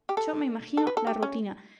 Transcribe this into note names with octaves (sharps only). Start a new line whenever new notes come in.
G4
A4
A4
B4
A4
G4
C#4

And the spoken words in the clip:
yo me imagino la rutina.